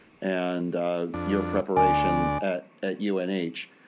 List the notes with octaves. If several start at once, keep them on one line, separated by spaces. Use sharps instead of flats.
F2 D4
D2 D5 G#5